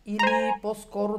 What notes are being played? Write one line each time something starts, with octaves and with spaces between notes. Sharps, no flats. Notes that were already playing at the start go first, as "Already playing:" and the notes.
C5 G#5 A#5